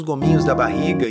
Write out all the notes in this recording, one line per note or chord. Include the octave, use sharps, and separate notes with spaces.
D#2 G3 E4 F4
F#2 D5 G#6 D7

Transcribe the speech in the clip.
gominhos da barriga